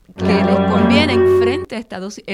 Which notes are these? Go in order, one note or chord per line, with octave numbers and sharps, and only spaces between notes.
F#2 G3
A#3
F#4